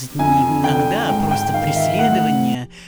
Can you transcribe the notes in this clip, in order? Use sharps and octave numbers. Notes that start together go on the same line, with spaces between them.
F2 G#5
D3 G5
G#2 G5
G5
D#3 F5
E5
A2 F#5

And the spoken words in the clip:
не иногда, а просто преследование,